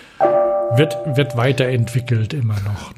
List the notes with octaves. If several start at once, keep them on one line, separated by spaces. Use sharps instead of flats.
F4 D5 E5 G5